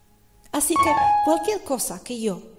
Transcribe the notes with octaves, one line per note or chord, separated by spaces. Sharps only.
C#6
A5
G#5